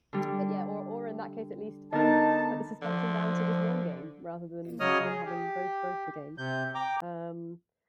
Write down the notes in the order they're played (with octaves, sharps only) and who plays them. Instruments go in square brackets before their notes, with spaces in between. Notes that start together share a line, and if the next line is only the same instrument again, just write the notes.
[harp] D3 G3
[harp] D3 B3 A#4 [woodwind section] D#4 A5
[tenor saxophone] D3 [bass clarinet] F3
[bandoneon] C#3 F#3 C#5 D#5 D#6 F6
G#4
G4
C3 G6
G5 A#5 D6